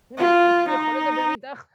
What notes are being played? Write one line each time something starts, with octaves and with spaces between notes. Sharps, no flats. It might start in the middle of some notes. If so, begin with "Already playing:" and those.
F4
D#4